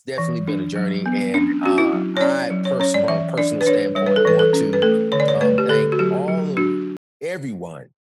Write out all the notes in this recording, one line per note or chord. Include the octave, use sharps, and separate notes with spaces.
E3
D4
F#3
B3
C#4 D4
C#4 F#4
E4
F#3
C#5
C#4 D5
F#3
C#5
C#4 C#5
D5
E3 E5
D4 D5
B4
D4 C#5
G3 C#5
B4
A4
E3 B4
A4
C#4
B4
A3 A4
D3 C#5
D5
C#5
A3 B4
G4
D3 A4
F#4
F#3 G4
F#3
D4 F#4